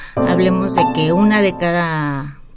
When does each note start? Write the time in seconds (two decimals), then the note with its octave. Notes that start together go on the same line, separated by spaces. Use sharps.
0.17 B2 A3 C4 D5
0.78 A5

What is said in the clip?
hablemos de que una de cada